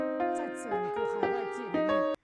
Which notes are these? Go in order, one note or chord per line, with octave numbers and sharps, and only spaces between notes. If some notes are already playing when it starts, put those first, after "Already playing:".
Already playing: C4 D#4
F4
G#4
A#4
G4
D#4
C#5